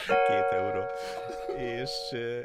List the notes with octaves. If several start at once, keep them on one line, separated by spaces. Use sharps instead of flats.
A#4 C#5 F#5